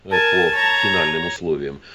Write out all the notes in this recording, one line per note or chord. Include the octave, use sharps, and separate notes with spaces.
A#4 G#5 A5
C#5 A#5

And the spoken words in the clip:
по финальным условиям.